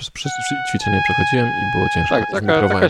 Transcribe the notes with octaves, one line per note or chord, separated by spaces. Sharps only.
F#5
G#5
G#5
F#5